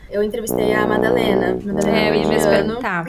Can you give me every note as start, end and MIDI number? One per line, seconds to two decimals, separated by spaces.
0.50 1.61 35
1.72 2.74 39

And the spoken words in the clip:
Eu entrevistei a Madalena, Madalena é, eu ia perguntar.